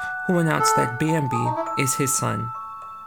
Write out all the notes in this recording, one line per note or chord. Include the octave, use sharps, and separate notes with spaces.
A4
G#4
D#4
E4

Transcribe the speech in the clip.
who announce that Bambi is his son.